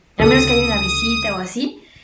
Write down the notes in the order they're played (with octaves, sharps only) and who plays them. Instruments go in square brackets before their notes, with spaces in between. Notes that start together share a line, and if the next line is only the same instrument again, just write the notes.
[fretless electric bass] D2 C#3 [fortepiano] A4 [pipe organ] D#6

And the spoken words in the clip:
A menos que haya una visita o así.